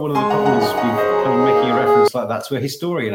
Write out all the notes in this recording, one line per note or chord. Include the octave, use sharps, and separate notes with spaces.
G#3 G#5 C6
C#3 F#5 A#5
F#2 F#5 A#5
D#4 F#5 A#5
C#4 D#5 F#5
G#4
C5 D#5
F#3
C5
G#4
D#4
A#3
G#4
G#4